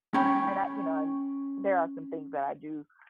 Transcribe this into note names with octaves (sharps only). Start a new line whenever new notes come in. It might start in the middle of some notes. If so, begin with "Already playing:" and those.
C#4 C#5 G5 B5